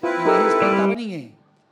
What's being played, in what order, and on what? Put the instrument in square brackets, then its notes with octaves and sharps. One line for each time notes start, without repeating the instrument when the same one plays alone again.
[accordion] C4 E4 B4 [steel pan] F4
[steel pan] D#4 G4 A#4 [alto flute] A4
[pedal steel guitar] G3 [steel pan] D5